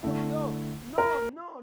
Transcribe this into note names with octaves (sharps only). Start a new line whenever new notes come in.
D3 A3 E4
A#4